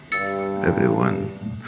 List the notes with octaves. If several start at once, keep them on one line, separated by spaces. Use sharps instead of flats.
G2 E6 A6 C#7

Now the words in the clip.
everyone